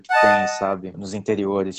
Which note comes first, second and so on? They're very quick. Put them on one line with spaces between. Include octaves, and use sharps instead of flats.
F#5 A5 D#5